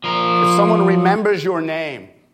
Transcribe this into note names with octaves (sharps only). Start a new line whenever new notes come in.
F3 A#4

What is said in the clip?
If someone remembers your name